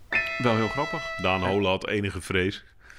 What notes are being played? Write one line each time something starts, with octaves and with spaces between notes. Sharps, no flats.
E5 A6 C7 D#7